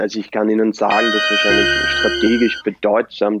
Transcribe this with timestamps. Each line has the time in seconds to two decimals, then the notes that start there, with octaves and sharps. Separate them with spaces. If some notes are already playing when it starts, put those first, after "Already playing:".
0.92 D#5 F#6 G6
1.49 C#2 F4 C7